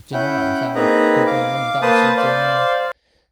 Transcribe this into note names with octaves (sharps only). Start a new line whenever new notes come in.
C#4 E4 F#5 G5
A#3 C4 D#4 G#4 B4 A#5
F5 D6
A#3 B4 C5 F5 A5 D#6
C5 D5 F5